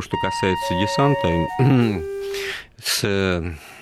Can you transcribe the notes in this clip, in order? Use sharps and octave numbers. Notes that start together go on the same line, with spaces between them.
A#5
C#5
F#5
G4